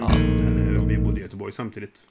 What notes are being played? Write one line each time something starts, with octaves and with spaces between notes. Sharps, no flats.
A#1 A2 D3 D#3